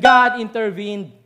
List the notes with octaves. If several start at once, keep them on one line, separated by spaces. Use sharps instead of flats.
F#5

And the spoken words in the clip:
God intervened